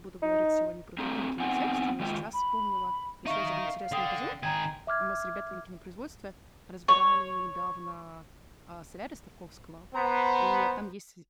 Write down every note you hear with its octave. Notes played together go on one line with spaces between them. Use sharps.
D#4
A3 C4 D4 G#4 A#5
B3 C4 D#4 F#5 G#5
D#3 G#3 F4 D#5 G5
B5
D#4 A#4 E5 F5 C#6
D3 G5 D#6 C7
D#3 G#4 G5 A#5 G#6
E5 D6 F6 G#6
C#5
B3 C5 A#5